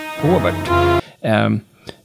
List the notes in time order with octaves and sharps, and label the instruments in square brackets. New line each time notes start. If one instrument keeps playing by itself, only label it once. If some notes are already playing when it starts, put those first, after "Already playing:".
Already playing: [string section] D#4
F#2 C#3 E3
F2 C#3 E3 F4